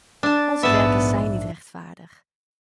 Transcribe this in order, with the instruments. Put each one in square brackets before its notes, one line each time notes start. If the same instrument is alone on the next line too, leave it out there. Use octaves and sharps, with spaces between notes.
[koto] D4 A5
[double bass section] A#1 G#2 [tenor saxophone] B3 [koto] E5 A5